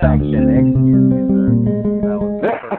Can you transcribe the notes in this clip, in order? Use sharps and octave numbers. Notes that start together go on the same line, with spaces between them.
D2
D2
C4
C3
C3
G3
C4
G3
A#2
G#3
G#3
G#3
G#3